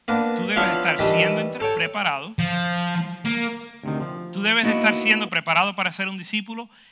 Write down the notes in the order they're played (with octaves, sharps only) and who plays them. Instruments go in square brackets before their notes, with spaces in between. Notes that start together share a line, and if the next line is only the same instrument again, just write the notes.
[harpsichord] A#3 B3 D4
F3 B3 D4 E4 C#5 F5
D#3 E3 G3 D4
A4 C#5 G5
[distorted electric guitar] F3
A#3
[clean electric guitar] D2 C3 D#3
F3
A#3 B3 D#4 E4 F#4 D#5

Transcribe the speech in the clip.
Tú debes de estar siendo preparado. Tú debes de estar siendo preparado para ser un discípulo